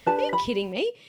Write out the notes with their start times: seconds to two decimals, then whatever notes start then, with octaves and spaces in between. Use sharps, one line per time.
0.06 D4 G4 B4 A5
0.33 B5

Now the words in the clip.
are you kidding me?